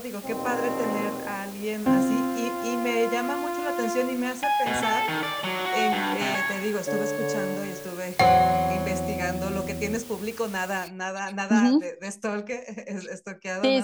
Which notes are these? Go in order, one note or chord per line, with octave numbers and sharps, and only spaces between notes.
A#1 D#2 B2 C4
C4 F4
G#5
B2
A4
D#3
D5
F#3
F#4
G2
C3
C#5
D3 C#5
D3
E2 F#3 C4 F#5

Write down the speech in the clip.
Digo, qué padre tener a alguien así. Y, y me llama mucho la atención y me hace pensar en, eh, te digo, estuve escuchando y estuve investigando lo que tienes público, nada, nada, nada de, de stalke, es, estoqueado, Sí, ¿no?